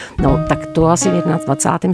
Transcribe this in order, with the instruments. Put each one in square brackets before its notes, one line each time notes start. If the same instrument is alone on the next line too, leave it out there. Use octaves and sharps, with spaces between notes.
[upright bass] F#3 [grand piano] F#4
[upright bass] D#3 [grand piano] D#4
[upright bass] D#3
C#3
B2
[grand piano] C#4
D#4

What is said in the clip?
no tak to asi v 21.